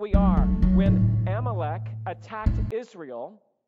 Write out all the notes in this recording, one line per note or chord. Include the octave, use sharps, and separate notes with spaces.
F#3
A3
F#3
A2
A2